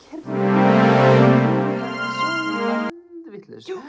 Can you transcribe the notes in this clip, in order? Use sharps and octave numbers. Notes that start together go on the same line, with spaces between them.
C3 G3 A3 A#3 C4
C6 F6
G#3 A#3